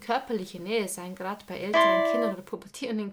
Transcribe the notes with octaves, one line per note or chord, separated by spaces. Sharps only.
E4 D5 C6